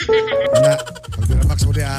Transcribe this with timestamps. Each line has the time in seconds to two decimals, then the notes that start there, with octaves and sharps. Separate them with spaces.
0.09 A4
0.32 C#5
0.44 C#5
0.53 D#5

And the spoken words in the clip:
Ana, pag Biramax mo di ah.